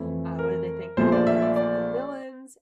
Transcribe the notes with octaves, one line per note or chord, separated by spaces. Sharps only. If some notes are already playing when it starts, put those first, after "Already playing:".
Already playing: F2 E3 A3 E4
A#4
A#1 A#2 F3 A3 C5
D5
E5
D5
D5